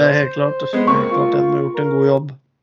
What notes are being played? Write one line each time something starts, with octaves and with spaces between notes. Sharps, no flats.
C5
G#3 B3
A#3 C4 C#6
F4
A#4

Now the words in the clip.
Det er helt klart. Helt klart de har gjort en god jobb.